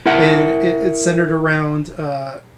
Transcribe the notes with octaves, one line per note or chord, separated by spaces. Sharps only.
E4 A#4 E5 F#5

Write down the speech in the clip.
and it, it's centered around uh,